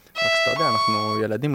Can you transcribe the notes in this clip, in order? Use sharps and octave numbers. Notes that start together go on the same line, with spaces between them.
E5
C#6